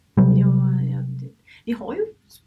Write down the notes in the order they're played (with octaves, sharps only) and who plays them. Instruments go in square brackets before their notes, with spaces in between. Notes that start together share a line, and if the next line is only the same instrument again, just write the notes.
[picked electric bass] C3 F#3 G3